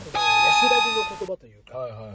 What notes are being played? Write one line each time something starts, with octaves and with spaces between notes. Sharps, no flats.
G#5 A5 D#6